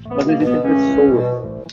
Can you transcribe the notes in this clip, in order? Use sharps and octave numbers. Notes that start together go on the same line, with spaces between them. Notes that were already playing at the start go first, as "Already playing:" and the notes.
B3
B2
A#3
B2
B3
C#2 C#4
C#2
B2
C2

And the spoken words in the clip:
mas não existem pessoas.